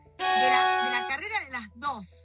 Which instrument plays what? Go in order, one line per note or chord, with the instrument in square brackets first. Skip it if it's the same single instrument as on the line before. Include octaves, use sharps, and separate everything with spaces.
[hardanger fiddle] F#4 G#5